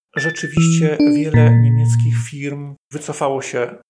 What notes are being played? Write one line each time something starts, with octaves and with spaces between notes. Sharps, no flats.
A6
E3
D4
A#2